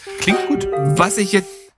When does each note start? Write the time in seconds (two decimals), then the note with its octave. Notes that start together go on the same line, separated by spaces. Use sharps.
0.06 G4
0.30 G3 F#4 D#5 G5
0.72 A4 F5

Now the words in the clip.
Klingt gut. Was ich jetzt